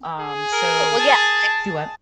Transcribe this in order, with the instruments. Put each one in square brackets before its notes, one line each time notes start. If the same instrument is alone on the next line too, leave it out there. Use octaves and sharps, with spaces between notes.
[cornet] G#4
[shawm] A#4
A5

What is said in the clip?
Um, so well, yeah, like do what?